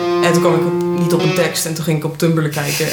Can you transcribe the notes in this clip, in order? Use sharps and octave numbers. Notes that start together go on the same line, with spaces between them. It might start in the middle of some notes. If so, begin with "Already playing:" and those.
Already playing: F3
F#3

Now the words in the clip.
En toen kwam ik op, niet op een tekst. En toen ging ik op Tumblr kijken.